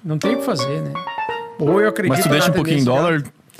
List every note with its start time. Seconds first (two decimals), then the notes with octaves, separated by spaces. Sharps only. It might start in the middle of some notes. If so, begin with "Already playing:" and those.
0.24 C#4 G4 A#4 C#5 D5 D6
0.59 C#5 C#6
0.95 C#6
1.07 A#5
1.18 A5
1.29 A#4 A#5
1.67 E4 A4 C#5
2.14 F5
2.22 E5
2.30 D5
2.39 C#5